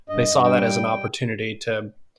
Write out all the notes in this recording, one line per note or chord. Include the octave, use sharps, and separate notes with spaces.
G2 D#5
G2
G3 G5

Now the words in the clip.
they saw that as an opportunity to